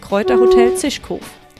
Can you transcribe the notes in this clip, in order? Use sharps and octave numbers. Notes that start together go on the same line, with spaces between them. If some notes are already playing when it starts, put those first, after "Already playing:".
F#4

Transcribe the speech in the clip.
Kräuterhotel Zischkow.